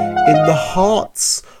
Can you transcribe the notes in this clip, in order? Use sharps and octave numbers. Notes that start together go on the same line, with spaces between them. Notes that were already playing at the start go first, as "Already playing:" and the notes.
Already playing: G#2 F3 G#3 F5 F#5
F#5
F5
D#5
F5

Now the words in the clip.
in the hearts